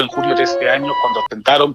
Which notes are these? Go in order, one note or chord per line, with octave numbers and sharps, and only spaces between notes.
F4
C#5
B5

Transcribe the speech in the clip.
en julio de este año cuando atentaron